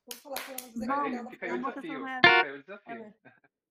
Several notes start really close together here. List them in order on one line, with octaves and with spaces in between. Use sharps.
F4 A#4 F#4